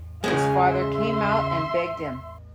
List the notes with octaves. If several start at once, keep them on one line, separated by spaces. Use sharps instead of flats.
C#2 C#3 G#3 F4 G#5
E5 C6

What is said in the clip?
His father came out and begged him.